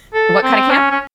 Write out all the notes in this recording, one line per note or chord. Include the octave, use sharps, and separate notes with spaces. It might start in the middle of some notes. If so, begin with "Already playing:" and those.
A4
C4
C#4
C#4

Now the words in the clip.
what kind of camp?